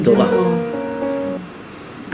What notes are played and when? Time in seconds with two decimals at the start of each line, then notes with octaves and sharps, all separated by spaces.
0.15 A#3 A#4
0.23 B4
0.32 A#4
0.44 A#3
0.73 C#4
1.01 C#4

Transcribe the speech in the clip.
תורה.